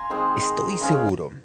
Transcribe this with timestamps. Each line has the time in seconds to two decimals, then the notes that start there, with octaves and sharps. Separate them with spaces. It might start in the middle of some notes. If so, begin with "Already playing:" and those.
Already playing: F5 G#5 A#5 C6
0.10 D#3 G#3 C4 C5 D#5
0.81 C#3 G#3 C#4